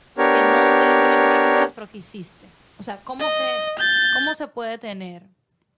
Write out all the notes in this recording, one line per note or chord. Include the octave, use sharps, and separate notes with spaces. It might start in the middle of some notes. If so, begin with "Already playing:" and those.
B3 D4 G4 A#4 C#5
D#5
G6 A6